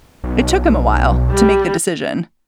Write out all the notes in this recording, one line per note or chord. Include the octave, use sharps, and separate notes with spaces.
B1
G3